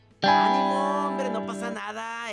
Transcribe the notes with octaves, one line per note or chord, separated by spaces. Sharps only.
G3 D4 E4 G5 G#5